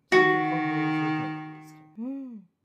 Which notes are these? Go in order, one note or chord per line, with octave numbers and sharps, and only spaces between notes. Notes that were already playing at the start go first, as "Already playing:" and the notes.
D#3 F#4